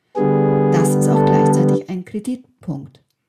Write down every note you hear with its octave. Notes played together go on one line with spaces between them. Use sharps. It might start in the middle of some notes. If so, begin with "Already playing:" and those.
D3 G3 B3 G#4
A4